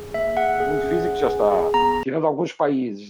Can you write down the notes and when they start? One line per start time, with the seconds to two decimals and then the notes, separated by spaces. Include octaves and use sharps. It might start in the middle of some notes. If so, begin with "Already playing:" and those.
Already playing: G#4
0.14 A#3 E5
0.37 G#4 F#5
0.60 G#4
0.83 C#4
1.05 G#4
1.28 G#4
1.52 G#4
1.74 B3 A#5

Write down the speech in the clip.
O mundo físico já está tirando alguns países.